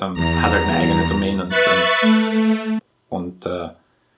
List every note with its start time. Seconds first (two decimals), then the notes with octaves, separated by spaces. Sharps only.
0.14 E2 A#5
1.49 B4 E5 C#6 F#6 A6
2.02 A3